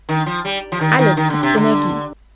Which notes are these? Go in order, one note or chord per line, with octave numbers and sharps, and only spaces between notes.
D#3
F3
G3
F3
D#3
D#3
D#3
D3
C3
D3